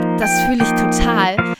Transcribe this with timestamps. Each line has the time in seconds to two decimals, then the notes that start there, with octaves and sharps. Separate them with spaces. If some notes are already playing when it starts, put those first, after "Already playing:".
Already playing: F3 A#3 D#4
0.22 G5
0.60 F3 A#3 D#4 G5
1.38 F3 A#3 F5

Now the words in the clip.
das fühle ich total,